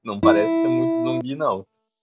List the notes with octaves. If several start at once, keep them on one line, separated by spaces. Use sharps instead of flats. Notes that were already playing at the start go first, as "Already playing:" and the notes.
E4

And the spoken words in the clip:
Não parece ser muito zumbi, não.